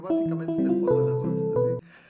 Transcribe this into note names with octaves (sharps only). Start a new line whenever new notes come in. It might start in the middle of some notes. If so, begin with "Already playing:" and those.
E4
E3
E4
G3 C4
F4
B4
C3 A4
E3 G3 C4
B2 B4